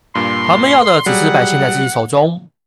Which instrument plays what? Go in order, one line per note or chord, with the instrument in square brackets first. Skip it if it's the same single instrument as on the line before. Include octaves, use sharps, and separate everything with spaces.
[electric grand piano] G2 A#2 [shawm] C6
[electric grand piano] F#3 G3 G#4 [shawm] F#5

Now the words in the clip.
他们要的只是百姓在自己手中，